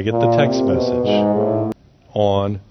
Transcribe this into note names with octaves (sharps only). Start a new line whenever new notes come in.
A#2
C3
B2
G#2
A2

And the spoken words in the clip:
get the text message on